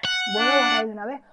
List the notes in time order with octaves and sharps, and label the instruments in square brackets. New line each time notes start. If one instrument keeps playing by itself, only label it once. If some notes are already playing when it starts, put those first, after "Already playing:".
[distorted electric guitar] F#5
[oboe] D4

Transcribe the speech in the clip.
Vos lo borráis de una vez.